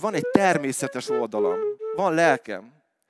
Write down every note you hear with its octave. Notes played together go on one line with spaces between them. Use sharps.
A#4
B4
C5
C#5
D5
C#5
A4
G#4
A4
G#4
A4
A#4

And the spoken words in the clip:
van egy természetes oldalam, van lelkem,